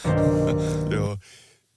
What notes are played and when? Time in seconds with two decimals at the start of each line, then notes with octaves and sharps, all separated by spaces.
0.04 B1 G2 D#3 A#3 D4 C5